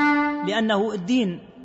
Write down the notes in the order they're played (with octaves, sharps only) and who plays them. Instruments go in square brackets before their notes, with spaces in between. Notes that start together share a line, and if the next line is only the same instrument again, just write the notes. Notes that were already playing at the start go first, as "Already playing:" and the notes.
Already playing: [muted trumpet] D4